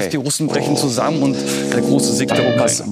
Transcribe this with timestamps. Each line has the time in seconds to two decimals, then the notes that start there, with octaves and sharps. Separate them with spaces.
0.47 F1
0.95 C#2
1.70 A#3 G4
2.30 E2 A#2 D3 C#5 D5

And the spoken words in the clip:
ist. Die Russen brechen zusammen und der große Sieg der Ukraine. Was,